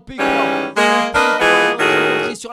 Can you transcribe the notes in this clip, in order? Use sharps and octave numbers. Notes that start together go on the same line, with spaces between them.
G#2 D#3 E3 G3 C#4
G#3 A#3
A#3 D4 A#4 B4 D#5
E3 F3 G#3 B3 F4 G#4
D#2 A2 D#3 C#4 F#4 G#4